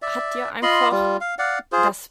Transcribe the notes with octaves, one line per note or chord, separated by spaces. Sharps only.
D5 E5
F4 D#5 B5 C6
G3 F4
F5
D5 F5 F#5
F4 G#4 C5